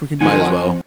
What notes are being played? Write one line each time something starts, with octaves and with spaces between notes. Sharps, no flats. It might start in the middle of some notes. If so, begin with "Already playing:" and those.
F3 B3 C4 F#5 G#5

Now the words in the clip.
We can do Might it a as lot. well.